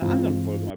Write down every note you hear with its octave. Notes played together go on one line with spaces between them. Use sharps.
G2 E3 G#3 C4 F4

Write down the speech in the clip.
einer anderen Folge mal